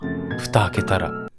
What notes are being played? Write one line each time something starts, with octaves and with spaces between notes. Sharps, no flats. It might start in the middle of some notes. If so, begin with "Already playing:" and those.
Already playing: F#2 C#3 F3 A3 C4 A6
B2 G#6
F6
F#3 A3 F6
E6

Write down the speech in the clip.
蓋開けたら。